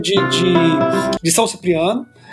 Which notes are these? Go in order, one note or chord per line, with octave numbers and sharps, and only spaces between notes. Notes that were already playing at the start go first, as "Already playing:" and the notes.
C3 F4
C3 E4
E4
G3 F4